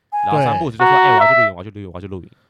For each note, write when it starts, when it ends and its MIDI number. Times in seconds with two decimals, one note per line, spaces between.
0.12 0.62 80
0.81 1.20 66
0.81 1.29 82
1.20 1.47 76